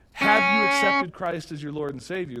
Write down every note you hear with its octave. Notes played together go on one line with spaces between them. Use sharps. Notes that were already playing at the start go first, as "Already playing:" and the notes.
C#4